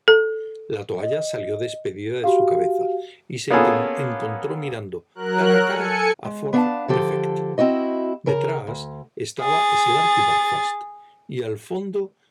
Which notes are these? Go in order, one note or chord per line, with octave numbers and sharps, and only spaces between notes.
A4
D#5
F#4 G4 F5
A#3 B3 C#4 F4 G#4 A4
F#3 A#4 F#6
A4 G#5 C#7
G#3
B3 D4 F5 G5 A5
D3 F3 G4 A4
C4 E4 F#4 D#5
C#3 A#4 A#5
D2
G#4 A6